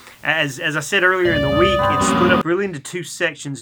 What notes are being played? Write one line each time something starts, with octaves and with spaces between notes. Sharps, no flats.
E1 C2 A#2 D5
C2 G#2 D#6
G2 B3 C4
F2 G3 A#3 C#4 F#4 D6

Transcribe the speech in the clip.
As, as I said earlier in the week, it's split up really into two sections.